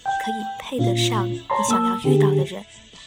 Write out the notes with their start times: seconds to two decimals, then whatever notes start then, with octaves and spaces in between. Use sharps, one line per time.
0.06 G5
0.78 A#2 C#4 F4
1.50 C#5 A5 A#5 C6
1.69 A#3 A5 E6
2.04 D3 G4 G#4